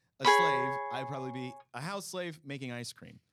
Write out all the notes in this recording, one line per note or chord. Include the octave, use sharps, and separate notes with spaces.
G#4 C#5 B5